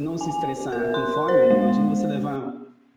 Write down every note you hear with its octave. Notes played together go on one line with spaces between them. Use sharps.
G#5
A#4
C6
C5
G#3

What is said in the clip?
não se estressar com fome, né? Imagina você levar